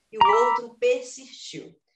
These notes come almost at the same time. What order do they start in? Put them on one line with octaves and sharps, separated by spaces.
A#5 D6 B5 E6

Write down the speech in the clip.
e o outro persistiu.